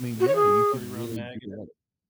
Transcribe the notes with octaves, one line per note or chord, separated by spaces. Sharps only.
F#4
C#5
G#4